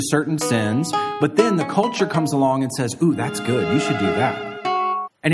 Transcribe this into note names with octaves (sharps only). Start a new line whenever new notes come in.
B3
G#4
E4
C#4
B5
G#3
A#3
G#3 G#4 F5
F#4